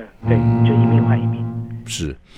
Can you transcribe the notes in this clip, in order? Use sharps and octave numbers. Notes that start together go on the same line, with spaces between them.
A1 A#2